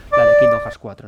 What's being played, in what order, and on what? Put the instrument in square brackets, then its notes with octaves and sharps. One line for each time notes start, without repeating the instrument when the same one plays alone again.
[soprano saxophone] D5